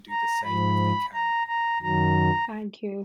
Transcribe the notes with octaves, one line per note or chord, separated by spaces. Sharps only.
A#5
G#2 F3 B5
A#5
A#5
F#2 D#3 F#3 A#5